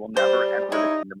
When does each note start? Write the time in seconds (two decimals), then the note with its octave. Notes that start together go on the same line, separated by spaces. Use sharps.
0.17 G3 C5
0.72 D#4 E4 C#5